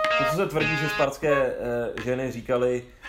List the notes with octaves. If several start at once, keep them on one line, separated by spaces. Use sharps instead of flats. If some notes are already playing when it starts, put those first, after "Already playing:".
Already playing: D#5
A#3
G#3
C#5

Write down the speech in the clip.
To, co se tvrdí, že spartské uh, ženy říkali